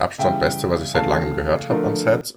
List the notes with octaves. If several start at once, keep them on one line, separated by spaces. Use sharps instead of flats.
C#3 E3 G3 E5 G5
C#3 E3 A3 F5 A5
D3 F3 A3 A#4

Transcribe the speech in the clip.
Abstand beste, was ich seit langem gehört habe an Sets,